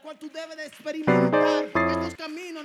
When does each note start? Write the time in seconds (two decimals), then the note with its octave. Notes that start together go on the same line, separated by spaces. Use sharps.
1.07 C3 F#3 B3 B4 D5 C7
1.32 D#4 G#4 C5 D5
1.75 F2 E4 C#5 D#6 A6 C7